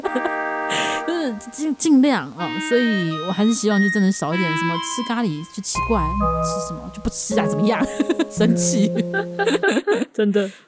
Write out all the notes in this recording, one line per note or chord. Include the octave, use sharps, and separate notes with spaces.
A#3 D#4 G4
D#4
D#5
D#6
A#6
E4
C6
B1 C6 D#7
E3 D#5 D#6
G#3 C#5
F3